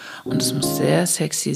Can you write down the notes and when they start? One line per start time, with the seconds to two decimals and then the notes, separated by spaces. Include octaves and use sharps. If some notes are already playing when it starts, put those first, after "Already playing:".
0.26 B2 G3 C4 D#4
0.62 D#3 G#3 C#4 F4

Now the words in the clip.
und es muss sehr sexy